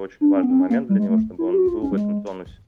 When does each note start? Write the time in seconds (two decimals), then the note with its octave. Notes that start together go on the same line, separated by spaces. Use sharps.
0.21 D4
0.36 C#4
0.43 B3
0.51 C4
0.60 C#4
0.70 A#3
0.89 G3
0.99 G#3
1.09 A3
1.38 E4
1.48 F4
1.53 G4
1.58 F#4
1.68 F4
1.82 C#4
1.92 G3
1.97 G#3